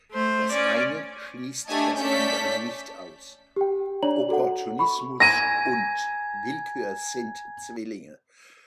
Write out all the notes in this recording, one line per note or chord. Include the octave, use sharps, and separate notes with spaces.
A3 C5
C#4 D5
A3 D4 G4 D#5 G#5 A5
A3 C#4 D5 A5 G6 B6
G4 G5
D4 C#5 D5 A#5 F#7
F#4 A4 F#5
B5 C#6
G#5 A#5 G#6 A#6 D#7